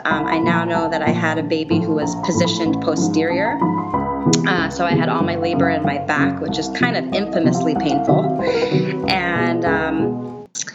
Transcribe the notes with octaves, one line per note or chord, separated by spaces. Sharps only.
C2 B5
B5
A#2 F3
A#5
C2 A5
A#2 F3
A#1
A2 F3
A#1 A#5
B5
A2 F3
B5
A1
G#2 F3
A1 A5
A#5
G#2 F3 B5
C6
C#2 B5
C3 E3 G#3 B3
C#2
C3 E3 G#3 B3
G1
F5
F#2 C#3
F5
G1 F5
F#2 C#3
C2
C3 F3
C2 D#5
E5
C3 F3
F5
C2 F#5
F5
C3 D#3 F#3 E5
F5
C2 C5
B4
A#4
B4
C3 D#3 F#3
C#2
B2 G#3 B3
C#2 G#4
B2 G#3 B3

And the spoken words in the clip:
Um, I now know that I had a baby who was positioned posterior Uh, so I had all my labor in my back, which is kind of infamously painful. And um,